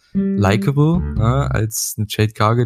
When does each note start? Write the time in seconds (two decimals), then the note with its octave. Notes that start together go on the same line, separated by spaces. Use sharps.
0.15 G3
0.94 D2
1.16 C2